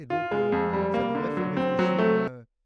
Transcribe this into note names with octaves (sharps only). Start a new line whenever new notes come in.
F4
G#3
F2
G3
A#3
D3
F#3
C4
F#3
A3